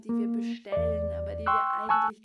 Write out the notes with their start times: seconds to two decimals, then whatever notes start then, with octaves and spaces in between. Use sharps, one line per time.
0.09 A#3
0.72 E2 D5
1.46 G5 C6 C#6 E6 F#6
1.89 G#5 A5 C#6 E6 F#6